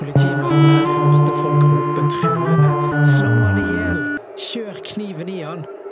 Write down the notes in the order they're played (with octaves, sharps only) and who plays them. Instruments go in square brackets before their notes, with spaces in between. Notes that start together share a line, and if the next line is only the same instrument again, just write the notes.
[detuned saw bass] C#3 [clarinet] D4
[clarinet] F4
[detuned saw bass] D3 [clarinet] E4
[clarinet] F4
[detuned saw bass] E3 [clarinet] A4
[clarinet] F4
G4
[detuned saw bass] D3
[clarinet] F4
[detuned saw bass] D3 [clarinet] D4
[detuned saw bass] C#3
A#2
G2
F2